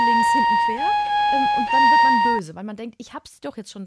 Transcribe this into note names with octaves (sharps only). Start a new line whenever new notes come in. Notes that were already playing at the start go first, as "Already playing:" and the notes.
Already playing: A#5
G#5
G#5
A#5